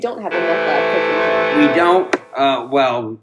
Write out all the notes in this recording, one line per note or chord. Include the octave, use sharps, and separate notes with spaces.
C3 E3 A3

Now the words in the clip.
don't have a meth lab cooking here. we don't. Uh, well,